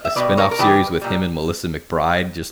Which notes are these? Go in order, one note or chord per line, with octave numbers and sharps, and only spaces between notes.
E5
B2 G3 B4 D5
A#4 C#5
A#4
C#3 E3 G3 G4 B4
A#2 G3